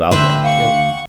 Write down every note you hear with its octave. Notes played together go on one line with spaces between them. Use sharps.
D2 D3 D4 B4 E5 G5 C6 F#6
F5 F#5 C#6